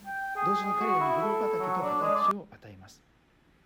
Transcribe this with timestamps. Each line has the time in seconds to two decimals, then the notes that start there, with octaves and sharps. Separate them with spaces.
0.06 G5
0.35 G#4
0.63 G#4
0.80 F#4
1.00 E4
1.22 A4
1.59 F#3
1.83 D4
2.01 G#3
2.14 D5